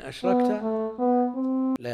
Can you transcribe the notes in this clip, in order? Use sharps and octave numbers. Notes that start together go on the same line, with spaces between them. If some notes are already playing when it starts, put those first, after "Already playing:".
B3
A3
B3
C4